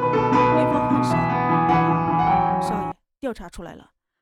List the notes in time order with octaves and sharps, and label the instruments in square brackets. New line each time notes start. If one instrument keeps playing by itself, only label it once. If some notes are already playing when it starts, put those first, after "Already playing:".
Already playing: [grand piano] B2 D#3 B4
B2 A4
B2 B4
D#4
B2
B2
E3 E5
B3
E3
E3 F#5
E3
E3
F#5
F#3 G5
F#3
F#3